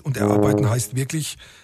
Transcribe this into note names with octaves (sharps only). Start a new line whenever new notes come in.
G#2